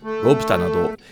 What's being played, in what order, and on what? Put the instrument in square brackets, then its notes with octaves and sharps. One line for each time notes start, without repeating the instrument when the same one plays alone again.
[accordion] A3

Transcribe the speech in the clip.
ロブスターなど、